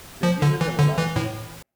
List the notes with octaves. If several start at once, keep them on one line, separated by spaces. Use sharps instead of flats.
F3
D3
E3
D3
E3
A2